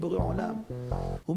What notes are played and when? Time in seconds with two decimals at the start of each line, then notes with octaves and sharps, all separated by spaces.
0.19 A#1
0.38 A3
0.70 B2
0.91 F1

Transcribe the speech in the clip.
בורא עולם. הוא